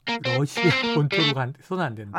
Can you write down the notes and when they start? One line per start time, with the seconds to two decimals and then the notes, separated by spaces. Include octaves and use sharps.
0.09 A#3
0.25 C4
0.57 A#3
0.70 C4
0.83 A#3
1.12 G3
1.20 A3